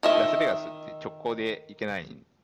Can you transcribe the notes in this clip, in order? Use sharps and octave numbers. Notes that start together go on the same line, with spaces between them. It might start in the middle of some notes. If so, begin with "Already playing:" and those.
D#3 D#5 E5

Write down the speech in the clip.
ラスベガスって直行で行けないん